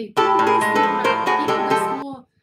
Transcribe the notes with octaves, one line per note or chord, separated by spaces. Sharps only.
A2 G4 A4
A2
G#4 A#4
G#3
A4 B4
F3
A2 A#4 C5
A2 F#4 G#4
G#3 G4 A4
F3 G4 A4